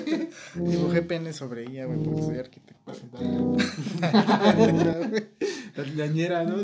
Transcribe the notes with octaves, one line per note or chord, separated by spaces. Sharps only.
E2 C#3 F3
A#1 G#2 D#3
F#2 D#3 G3 B3 D#4
G#1 G#2 E3 A3 C#4